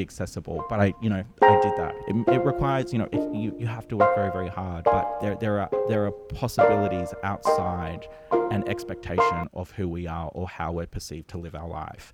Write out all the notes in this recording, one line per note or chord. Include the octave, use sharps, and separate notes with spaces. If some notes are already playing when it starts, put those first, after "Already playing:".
A#4 F5 C6
G#4 C5 G5 A#5
F4 C5 F5
D4 F4 A#4 D#5
C5 F5 C6
A#4 D5 F5 G#5 C6
G#4 C5 G5
A#4 D5 F5
A#4 D#5 G5 C6
F4 A#4 F5 C6
A#4 F5 C6